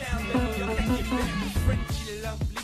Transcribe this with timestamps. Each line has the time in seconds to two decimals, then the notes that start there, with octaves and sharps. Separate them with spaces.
0.12 A3
0.23 G3
0.34 B3
0.46 A3
0.57 G3
0.67 A3
0.78 A3
0.89 B3
1.00 A3
1.11 B3
1.22 E3
1.33 G3
1.55 E2
1.66 G2
1.78 D3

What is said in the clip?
York à Québec. Frenchy love, les